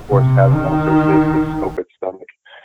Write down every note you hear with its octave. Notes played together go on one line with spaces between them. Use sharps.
C3
D#3